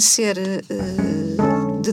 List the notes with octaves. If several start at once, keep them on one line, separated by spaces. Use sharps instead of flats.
F1
F#2 G#3 C#4
F2 D3 G#3 C#4 A4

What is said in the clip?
ser uh, de